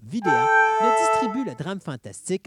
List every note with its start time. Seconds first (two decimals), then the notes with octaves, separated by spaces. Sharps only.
0.24 A4 G5
0.79 E5